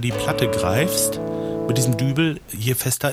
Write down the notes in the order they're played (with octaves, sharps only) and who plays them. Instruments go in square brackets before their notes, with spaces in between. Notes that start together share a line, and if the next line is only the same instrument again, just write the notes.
[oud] A2 D3 B3 [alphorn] C#5
[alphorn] E3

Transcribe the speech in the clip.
die Platte greifst, mit diesem Dübel, je fester